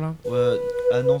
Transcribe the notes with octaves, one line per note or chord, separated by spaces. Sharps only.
B4